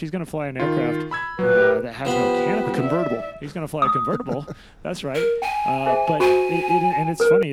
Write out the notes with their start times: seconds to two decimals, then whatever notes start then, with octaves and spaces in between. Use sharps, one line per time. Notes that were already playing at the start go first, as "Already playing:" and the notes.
0.59 D#3 F4
1.11 B5 E6 G#6
1.39 A#2 F#3 B4
1.57 G4 A#4
2.05 F3 B3 G4 B4 B5
2.79 D5 E5
3.82 D#6
5.15 A#4
5.42 G5 G#5
5.86 G#4 C5 E5
6.20 F#4 C5 G#5 C#6
7.20 A#4 B4